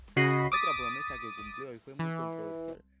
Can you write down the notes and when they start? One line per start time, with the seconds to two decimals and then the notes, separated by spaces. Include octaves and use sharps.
0.16 C#3 F#4 D#5 B5 C7
0.52 D6 D#6 A6 B6
1.99 E3